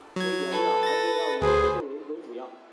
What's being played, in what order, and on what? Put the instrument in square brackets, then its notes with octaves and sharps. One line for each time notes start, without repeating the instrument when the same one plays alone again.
[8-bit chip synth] F#3 G#6
[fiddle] A4 B4
[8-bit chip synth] A6 A#6
[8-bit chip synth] D2 [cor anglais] G#4 [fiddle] B4 C5